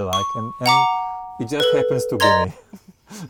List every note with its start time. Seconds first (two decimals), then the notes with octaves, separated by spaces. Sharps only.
0.13 C#6
0.66 F#5 A#5 D6
1.60 A4 B4
2.20 D5 D#5 A#5 C6 G#6